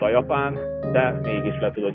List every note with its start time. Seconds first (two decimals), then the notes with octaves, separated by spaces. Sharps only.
0.01 D#2 D#3 G#3 C4 C5
0.29 G#4
0.56 C#5
0.83 D#2 C#3 F#3 D#5
1.24 D#5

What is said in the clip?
a Japán, de mégis le tudott